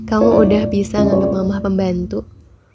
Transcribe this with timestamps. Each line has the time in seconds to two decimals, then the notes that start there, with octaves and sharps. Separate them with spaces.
0.21 C#5
0.31 A2 F3 A#3 D#4 D5
0.97 F2 C3 F3 G#3 C#4 D#5
1.05 D5
1.12 C#5
1.21 D5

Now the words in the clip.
kamu udah bisa nganggap mama pembantu.